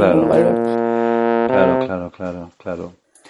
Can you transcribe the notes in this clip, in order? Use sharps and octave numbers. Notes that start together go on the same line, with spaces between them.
A#2
C3